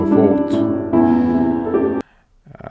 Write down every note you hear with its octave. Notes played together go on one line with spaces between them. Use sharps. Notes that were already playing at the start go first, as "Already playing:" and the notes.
Already playing: G3 D4 E4
G3 D4
A2
E2 E4
C3
A4
A3 G4